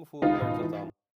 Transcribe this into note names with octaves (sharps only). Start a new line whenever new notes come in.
C#2 D#4 F4
B2
E3